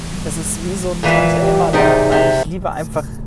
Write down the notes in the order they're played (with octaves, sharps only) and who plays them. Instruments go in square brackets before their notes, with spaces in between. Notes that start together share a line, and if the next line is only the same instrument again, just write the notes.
[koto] A#2 E3 B4
[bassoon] G4
[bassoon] G#2 [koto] C3 D#4 D5
[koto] C3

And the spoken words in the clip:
Das ist wie so ein Tante-Emma-Laden. Ich liebe einfach,